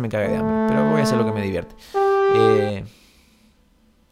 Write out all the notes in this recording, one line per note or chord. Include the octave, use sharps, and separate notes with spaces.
A3
G4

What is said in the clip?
me cague de hambre, pero voy a hacer lo que me divierte. Eh,